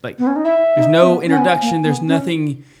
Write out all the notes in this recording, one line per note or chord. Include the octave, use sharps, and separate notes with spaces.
B3
C#4
D#4
E4 E5
D#4
C#4
B3
C#4
F#5
B3 G#5
A#3
B3
C#4